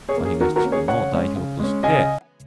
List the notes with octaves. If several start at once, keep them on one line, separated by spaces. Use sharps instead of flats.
G#4 C#5
A#3 C#4
G#4
D#3 F#4 A#4
F#4 A#4
A#3 C#4
G#4 C#5
C#3 C#5 F#5
G#3 C#4
C#3
G#3 C#4
C#3 D#5 G#5